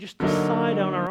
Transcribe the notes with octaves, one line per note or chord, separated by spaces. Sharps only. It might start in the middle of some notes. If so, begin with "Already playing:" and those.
D3 F#3 A#3 D#4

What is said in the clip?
just decide on our